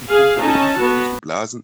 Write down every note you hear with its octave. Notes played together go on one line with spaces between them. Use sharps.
G#4 F5
C#4 D#4 A4 A5
B3 F#4